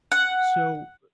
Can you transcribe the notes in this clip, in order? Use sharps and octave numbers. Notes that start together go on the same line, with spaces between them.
F#5